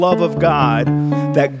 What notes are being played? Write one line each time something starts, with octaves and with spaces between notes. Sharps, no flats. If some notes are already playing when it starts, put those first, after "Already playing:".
A3
D2
D3
D3
C#4